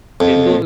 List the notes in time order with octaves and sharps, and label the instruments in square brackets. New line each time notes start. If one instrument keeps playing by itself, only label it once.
[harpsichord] F2